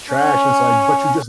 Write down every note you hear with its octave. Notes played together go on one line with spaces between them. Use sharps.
C#4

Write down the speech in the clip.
trash and it's like but you just